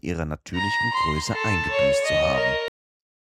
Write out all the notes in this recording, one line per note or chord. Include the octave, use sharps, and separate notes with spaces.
A#5
C6
A4
C#5
D#5
A#4